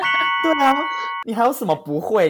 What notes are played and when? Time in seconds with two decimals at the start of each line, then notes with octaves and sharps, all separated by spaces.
0.02 A#5 C#6 F#6 B6 C#7 F#7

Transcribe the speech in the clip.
对啊，你还有什么不会？